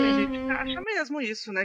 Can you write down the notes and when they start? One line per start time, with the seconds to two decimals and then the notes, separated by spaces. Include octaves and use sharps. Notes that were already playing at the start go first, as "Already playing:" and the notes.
Already playing: C#4
0.30 C4